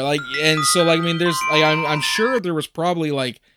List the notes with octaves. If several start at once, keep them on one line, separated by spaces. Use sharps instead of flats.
F6
B6
D#6
G6
G7
C6
D7
A#5
A#5
B5
A6
G#6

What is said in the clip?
Like and so like I mean there's like I'm I'm sure there was probably like,